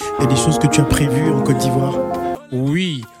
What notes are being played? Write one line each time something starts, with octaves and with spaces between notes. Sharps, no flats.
G#4
A#2
A#2
A#3
D#4
C3
A#4
G#3
F4
F3
F3
C4
F4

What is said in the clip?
il y a des choses que tu as prévues en Côte d'Ivoire Oui.